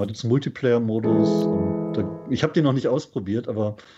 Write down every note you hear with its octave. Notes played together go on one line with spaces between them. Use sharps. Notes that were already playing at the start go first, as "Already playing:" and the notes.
G#1 E3 G#4 A4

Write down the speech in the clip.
Hat jetzt Multiplayer-Modus und da, ich habe den noch nicht ausprobiert, aber